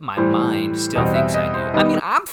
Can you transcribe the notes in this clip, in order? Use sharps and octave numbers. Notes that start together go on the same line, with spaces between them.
A2 E3 G3 C5
E2 B2 G3 C4 D#5
E5
D#5
C5
D#3 G3 B3 D#4 D#5